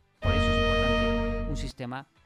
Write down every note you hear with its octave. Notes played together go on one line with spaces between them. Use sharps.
E1 F#2 A#3 D#5